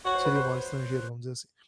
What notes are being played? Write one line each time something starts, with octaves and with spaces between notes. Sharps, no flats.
F#4 C#5
C5
B4
C5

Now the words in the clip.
seria o maior estrangeiro, vamos dizer assim.